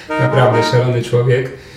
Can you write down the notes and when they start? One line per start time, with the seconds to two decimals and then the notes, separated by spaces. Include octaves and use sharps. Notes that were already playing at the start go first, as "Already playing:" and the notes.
0.09 D#4 A#4
0.30 G#3
0.51 D#4 A#4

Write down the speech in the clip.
naprawdę szalony człowiek.